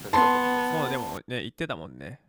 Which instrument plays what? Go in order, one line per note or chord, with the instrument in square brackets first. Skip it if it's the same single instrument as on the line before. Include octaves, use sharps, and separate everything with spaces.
[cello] B3 [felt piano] A5 C6